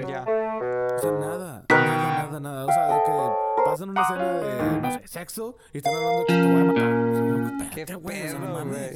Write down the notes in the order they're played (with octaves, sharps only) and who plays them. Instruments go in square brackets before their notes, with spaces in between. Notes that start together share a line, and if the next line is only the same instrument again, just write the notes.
[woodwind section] F#3
A3
B2
G#2
[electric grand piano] B2 D#3 [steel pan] D#4 A#4 B4 [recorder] G5 [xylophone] F#6 B6
[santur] E5 F5 G5
A4 D#5 G5
C#5
A#4 C5 C6
[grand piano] F#5 A#5 C6 D6 D#6 F#6
C#4 F4
G#3
D#2 G#2 D#3 E3
B3 G5
[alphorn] A#4 [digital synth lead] F5
[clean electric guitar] F3 [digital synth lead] C#4
[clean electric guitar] A#2